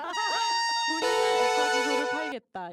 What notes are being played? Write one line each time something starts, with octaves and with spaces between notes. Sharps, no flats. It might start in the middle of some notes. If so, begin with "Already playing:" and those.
A#5
A4 B4 F#5 A5